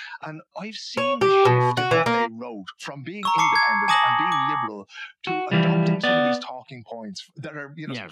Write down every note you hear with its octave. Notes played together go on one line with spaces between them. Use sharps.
C#5
G4
B2
F#4
E3
A#3
A#5 C#6 E6
A5 C#6 D6 C7 C#7
G#6
G#5 A5 D6 D#6 A#6 F#7
D6
F#4
E3 F3 G3
B3 D5